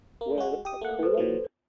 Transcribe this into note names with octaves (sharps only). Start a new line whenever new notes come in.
A#3
G#3 F#4
G4 D#6
A3 A#3 F#5
A4 B4 C5
A#2 E3 F#3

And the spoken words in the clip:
where a corrupt